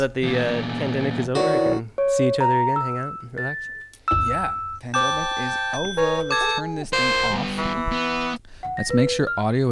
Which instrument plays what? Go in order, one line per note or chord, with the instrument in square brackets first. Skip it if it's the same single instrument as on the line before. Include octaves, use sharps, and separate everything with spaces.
[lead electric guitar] E2 A#2
[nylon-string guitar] D#3 E3 B3 [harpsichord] F#4 [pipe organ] C#5 D5
[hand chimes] C#5
A#5
E6
A6
E6
E6
[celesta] C5 D6 E7 [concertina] G5 A5 [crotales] G6
[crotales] G6
[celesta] B4 [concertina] C#5 G#5 A#5
[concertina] A4 A5 [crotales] D6 G#6
[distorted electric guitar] A#4 D5 [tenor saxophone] C5
[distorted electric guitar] G2 B3
[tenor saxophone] E3
[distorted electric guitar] B3
[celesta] F#5
A#6
B4
F6